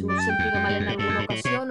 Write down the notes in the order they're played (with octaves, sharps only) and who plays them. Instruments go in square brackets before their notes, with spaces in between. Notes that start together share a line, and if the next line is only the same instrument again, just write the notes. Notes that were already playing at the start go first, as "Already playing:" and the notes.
Already playing: [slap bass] F#2
[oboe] D5
A5
G5
[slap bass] E2
F#2
G2
F#2
A2
[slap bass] G2 [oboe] A4
[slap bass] F#2
G2
A2
[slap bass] B2 [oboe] C#5